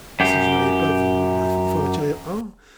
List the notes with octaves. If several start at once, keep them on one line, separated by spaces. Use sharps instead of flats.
F#2 G4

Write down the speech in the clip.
si vous n'avez pas, bah, il, faut, il faut en acquérir un.